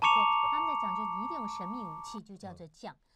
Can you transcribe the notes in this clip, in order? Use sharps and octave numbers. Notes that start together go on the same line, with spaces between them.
A5 A#5 C#6 D6 C#7 F7